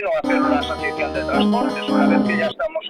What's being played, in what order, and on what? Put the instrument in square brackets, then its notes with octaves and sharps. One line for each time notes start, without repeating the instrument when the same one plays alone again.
[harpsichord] B3 [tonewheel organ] C4 D4
[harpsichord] D#2
B3
D#3
D#2
D#3
[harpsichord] G#3 [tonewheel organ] B3 C#4
[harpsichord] G#3
[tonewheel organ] C4 D4
[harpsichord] B3
[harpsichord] G#3 [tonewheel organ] C4 D4
[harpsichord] C2
B2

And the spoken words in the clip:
no hacer una asociación de transportes una vez que ya estamos